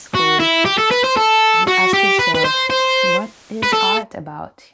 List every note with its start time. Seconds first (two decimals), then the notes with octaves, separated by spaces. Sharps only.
0.15 F#4
0.40 E4
0.66 G4
0.78 A4
0.91 B4
1.04 C5
1.17 A4
1.67 F#4
1.93 G4
2.19 B4
2.35 B4
2.44 C5
2.70 C5
3.63 B4
3.73 A4